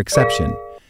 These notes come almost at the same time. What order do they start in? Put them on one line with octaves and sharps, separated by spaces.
D5 G#4 A#4 F5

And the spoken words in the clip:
exception.